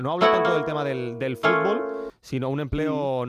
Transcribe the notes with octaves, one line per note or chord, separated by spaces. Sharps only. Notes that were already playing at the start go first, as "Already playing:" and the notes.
A3 B3 E4 F#4 C#5 F#5
A#3
A3 A#3 C#4 F4 C#5